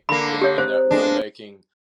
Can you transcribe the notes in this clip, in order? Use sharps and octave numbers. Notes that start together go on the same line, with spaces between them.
D3 A#3 B5 C7
A#5
G4 C#5 D#6
C4 C5
G#3 A#3 B3 D4
F6 F#6